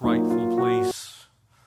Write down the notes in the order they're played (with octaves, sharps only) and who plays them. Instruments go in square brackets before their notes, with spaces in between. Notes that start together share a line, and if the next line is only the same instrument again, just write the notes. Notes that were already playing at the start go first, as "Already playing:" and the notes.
[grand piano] A#2 F#3 A#3 D#4
F4
F#4